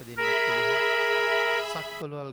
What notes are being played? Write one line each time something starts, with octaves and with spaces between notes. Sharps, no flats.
G#4 A#4 E5 B5